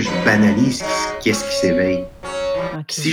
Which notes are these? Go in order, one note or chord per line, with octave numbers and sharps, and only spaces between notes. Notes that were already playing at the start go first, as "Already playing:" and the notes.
G2 F3 B4
F#3 G#3 D#4
C4 C#4
F#3 C#4
E3 F3 G3